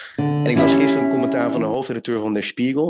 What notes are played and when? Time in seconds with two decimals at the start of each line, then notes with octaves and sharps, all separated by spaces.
0.18 D3
0.55 E3 C#4 E4 G4 E5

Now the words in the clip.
En ik las gisteren een commentaar van de hoofdredacteur van Der Spiegel.